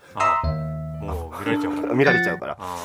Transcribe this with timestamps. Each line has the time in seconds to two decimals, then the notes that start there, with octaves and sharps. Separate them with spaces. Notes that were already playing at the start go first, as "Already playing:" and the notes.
0.20 E5 A#5 C6 D#6 E6
0.44 D#2 E5
1.46 D4 A#4
2.04 F3 F#5 A6 A#6